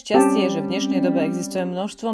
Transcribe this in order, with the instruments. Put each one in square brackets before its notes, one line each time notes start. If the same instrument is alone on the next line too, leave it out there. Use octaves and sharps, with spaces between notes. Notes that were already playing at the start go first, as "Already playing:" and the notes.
[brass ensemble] G3 [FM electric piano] C4 C#4 [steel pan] G4 A5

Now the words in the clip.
šťastie, že v dnešnej dobe existuje množstvo